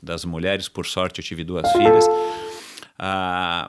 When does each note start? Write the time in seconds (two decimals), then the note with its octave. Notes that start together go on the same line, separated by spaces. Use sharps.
1.64 F5
1.75 F4
1.85 A4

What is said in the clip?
das mulheres, por sorte eu tive duas filhas. Ah,